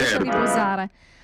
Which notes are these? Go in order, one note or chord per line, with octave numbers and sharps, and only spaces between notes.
C#3 E3 F3 G3 G#3 B3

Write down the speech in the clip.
riesci a certo. riposare.